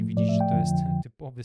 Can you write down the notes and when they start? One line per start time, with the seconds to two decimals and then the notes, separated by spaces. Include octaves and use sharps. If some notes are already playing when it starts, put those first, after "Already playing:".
Already playing: A2 F3 A3
0.17 A2 F3 A3 D5
0.29 E5
0.41 G5
0.53 F2 D3 F3